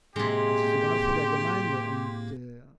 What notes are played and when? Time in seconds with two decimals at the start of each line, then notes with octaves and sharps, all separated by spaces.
0.16 A2 C3 G#3 A#3 G4 C6